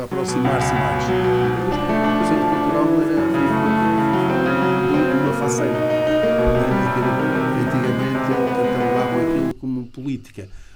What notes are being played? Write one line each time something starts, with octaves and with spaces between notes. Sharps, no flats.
F#3
B2
C#2
C#2
C#2
B2
F#3
B2
G#2
F3
D4
A3
D4
F3
F3
D4
E3
E3
E3
F#2
C#3
A3
A3
E3
C#3
F#3
C4
C#3
F#3
F#3
C4
C#3
A#3
B2
D#4
D#4
D#4
D#4
A#3
B2
C3
G3
C3
C3
D#3
C3
D#3
C3
G#3
G#3
C3
B3
B3
G#3
B3
G#3
E3
E3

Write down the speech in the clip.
a aproximar-se mais. Porque o Centro Cultural era tipo de um- uma facção. Né? Aquilo, antigamente catalogavam aquilo como política.